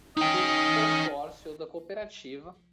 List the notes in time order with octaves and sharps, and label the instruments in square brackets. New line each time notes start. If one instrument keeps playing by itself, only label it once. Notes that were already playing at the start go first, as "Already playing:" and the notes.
[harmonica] C#4 D#5 [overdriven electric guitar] D#4 G5